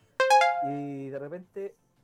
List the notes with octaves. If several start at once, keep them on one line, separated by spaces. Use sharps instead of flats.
C5
G#5
F5